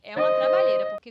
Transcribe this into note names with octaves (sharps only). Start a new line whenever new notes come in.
C5 D#5